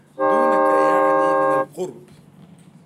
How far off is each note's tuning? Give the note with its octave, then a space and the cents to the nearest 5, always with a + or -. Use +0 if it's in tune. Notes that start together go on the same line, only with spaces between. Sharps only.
D#4 -30 G4 +25 C5 +40